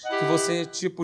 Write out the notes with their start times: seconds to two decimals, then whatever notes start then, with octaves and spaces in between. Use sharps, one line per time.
0.03 D#5
0.06 F#5
0.09 E4
0.12 G4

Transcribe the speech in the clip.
que você, tipo,